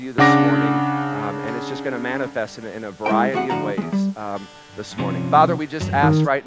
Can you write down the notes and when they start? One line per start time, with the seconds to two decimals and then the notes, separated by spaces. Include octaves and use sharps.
0.18 C#3 D4 F#5 D6 A#6
3.06 G#3 E4 A#4 G5
3.32 E2 A2 F#4 F#5
3.50 A2 D3 F3 F#4 F5 A#5
3.78 E2 G#3
3.92 G3
4.99 C3 F3 C#4
5.81 E2 G2 F#3
6.03 D#3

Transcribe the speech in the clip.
you this morning um, and it's just going to manifest in, in, a variety of ways um, this morning. Father, we just ask right